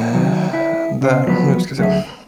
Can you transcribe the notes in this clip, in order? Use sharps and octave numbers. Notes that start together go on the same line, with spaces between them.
D#3 F#3
E4
C#3 C5
F3 F#3 B3 B4
D2 F#3 G#4 E5